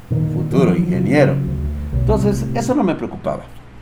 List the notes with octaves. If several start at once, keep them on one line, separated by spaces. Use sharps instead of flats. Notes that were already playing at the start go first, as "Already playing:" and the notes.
A#2 D#3
D#3 F3 F#3
C#3 F#3
D2
B1
A2 C3